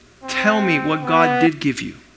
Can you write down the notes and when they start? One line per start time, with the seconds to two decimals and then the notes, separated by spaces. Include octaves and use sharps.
0.24 C4
1.02 B3